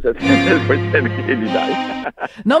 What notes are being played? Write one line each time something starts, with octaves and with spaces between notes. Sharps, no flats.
G#1 C#3 F3 B3 F4 D6
G#2 F3
C4 D#4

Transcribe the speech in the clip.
cette fois-ci avec les non,